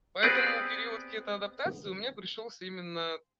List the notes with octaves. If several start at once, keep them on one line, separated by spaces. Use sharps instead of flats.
B3 C4 G4 G#4 B4 D5